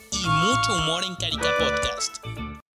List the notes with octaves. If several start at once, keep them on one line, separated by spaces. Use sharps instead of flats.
F5 C#6
B4 D5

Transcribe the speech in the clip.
y mucho humor en Carica Podcast.